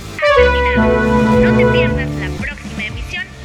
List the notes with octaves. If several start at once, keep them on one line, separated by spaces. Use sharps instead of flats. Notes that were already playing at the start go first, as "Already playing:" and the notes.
D5
C#5
C#2 B4
B2 A3
C#2
B2 A3
D2